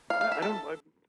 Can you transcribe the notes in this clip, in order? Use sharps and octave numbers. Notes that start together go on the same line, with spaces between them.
F5
F5
E5
A4